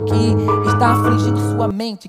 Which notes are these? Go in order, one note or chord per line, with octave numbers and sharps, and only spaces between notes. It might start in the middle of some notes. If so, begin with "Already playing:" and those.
Already playing: G#2 A3
G#2
G#2
G#3 B5 D6
G#2 D6 F#6
G#2 C#6 E6
G#2 D6 F#6
C#3
G#3